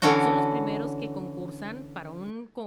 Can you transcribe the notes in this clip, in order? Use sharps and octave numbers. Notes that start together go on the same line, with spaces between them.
D3 E3 C#4 D4 F#4